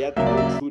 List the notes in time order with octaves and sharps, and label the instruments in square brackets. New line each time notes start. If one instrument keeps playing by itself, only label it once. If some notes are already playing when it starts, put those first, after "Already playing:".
[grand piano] C#3 F#3 A#3 E5
D5
E5